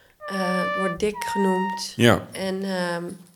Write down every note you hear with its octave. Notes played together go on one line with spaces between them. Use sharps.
D5
A#5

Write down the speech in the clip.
Eh, ik word dik genoemd. Ja, En ehm,